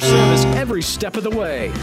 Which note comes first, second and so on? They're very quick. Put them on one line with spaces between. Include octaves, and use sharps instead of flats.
C3 A#3 F3 G#3